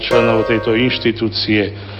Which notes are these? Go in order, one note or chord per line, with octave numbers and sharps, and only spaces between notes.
A#4 C5 C#5 D#5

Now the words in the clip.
členov tejto inštitúcie,